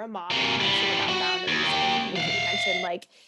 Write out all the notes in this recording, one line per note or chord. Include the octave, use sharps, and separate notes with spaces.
C3 A#3
E2 G3
F#4
D#2
A#3 G4
F5 F#5